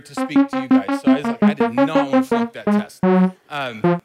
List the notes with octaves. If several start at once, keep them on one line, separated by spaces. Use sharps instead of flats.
C4
C#4
C4
C4
C#4
C4
A#3
G#3
A#3
C#4
C#4
C4
A#3
G#3
F#3
F3